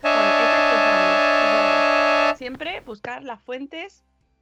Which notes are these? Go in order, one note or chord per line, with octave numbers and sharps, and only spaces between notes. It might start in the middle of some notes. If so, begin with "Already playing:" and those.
D4 C#5 D#5 E5 G#5 A5